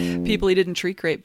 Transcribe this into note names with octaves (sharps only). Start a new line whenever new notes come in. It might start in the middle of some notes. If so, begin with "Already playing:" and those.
Already playing: F2